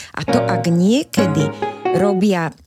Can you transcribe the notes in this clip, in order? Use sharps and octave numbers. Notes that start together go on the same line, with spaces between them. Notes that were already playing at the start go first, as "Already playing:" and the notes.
A#2 F#3 A#3 C#4
G#2 G#3 C#4 C#5
A#4
G#4
F#4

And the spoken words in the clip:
a to ak niekedy robia